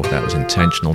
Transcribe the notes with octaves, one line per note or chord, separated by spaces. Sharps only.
F3 F4 G4
A4
D6 E6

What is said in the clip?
if that was intentional